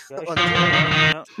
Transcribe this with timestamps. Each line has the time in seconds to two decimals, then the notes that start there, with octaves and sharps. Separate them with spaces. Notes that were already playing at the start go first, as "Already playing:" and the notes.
0.37 F3
0.55 F3
0.73 D#3
0.92 D#3